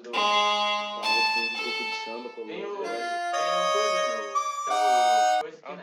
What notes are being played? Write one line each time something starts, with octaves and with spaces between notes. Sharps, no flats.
G#3
A5
A4
F4
C#5 D#5
D6
D#4 F#5